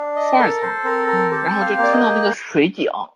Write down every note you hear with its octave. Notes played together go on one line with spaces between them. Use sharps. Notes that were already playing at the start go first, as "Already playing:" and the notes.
Already playing: D4
D#5
A4 A#4
C5
C4 A#4
A#4
G4 A4
F5
A#3
D5
D#5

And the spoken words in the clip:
负二层，嗯，然后就听到那个水井，